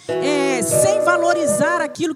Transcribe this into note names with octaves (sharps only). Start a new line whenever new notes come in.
E3 F#4
B2 D5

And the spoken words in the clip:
é, sem valorizar aquilo